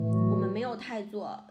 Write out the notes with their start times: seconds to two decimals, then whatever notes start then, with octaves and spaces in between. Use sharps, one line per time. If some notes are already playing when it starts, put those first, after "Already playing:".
Already playing: A2 E3 A3
0.11 F#3 F#4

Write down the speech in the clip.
我们没有太做。